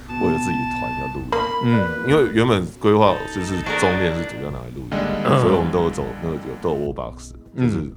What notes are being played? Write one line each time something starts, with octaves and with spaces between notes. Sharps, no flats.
B2 A5
A#3 B5
B4 D5
D#4 A4
D4 F#4 G#4 A#4
D#2 D3 G3 G#3 D4 D#5